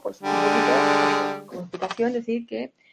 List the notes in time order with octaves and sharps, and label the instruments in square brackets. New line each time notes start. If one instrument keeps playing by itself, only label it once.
[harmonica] D3 G3 G#3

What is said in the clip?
Pues un poquito, pues, como explicación, decir que